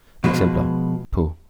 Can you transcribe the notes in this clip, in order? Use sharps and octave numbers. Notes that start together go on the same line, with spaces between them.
B2 F3 G#3 B4